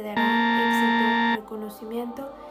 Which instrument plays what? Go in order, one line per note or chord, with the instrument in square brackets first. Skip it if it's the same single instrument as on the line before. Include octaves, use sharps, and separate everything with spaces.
[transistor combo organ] A#3 A5 A#5